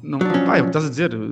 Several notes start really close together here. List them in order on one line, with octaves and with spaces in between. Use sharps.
F#3 D4 F3 C#4